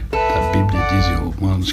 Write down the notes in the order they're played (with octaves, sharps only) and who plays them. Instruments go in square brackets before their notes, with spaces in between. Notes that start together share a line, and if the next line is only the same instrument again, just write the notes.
[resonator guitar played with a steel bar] A4 [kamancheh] B4 E5
[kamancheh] D5 F#5